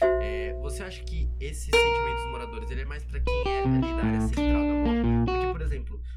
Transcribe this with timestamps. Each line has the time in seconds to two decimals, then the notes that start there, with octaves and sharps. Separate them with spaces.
0.02 F#4 C5 E5
1.73 A#4
3.27 B4
3.46 G4
3.65 C3
3.82 E4
4.03 A2
4.37 D4
4.85 A#3
5.04 A#2
5.28 F#4